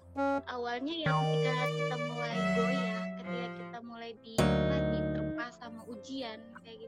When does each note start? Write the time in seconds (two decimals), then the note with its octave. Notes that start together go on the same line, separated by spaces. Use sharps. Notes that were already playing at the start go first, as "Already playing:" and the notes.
0.17 C#4
1.06 D#3 D5
2.30 F#3 E5
3.23 F3
4.38 D2 F#3 A#3 D#4